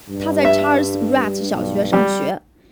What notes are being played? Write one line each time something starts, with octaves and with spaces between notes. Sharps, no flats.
G2
E5
B1 G2
G3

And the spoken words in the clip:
他在 Charles Rat 小学上学。